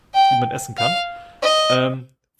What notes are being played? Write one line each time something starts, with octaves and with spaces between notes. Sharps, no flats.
G5
F5
D#5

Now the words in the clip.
die man essen kann. Ähm,